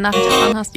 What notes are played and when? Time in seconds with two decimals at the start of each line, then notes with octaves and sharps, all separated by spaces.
0.13 F#3 A#3
0.29 C4 D#4 F#4 C5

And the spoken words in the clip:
Nachricht erfahren hast?